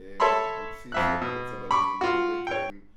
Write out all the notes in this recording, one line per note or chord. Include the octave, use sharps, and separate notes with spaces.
A4 C#5 E5 A5 B5 C6
F2 E5 F#6
B2
B5 C#6 D6
F4 F#4
C#5 G5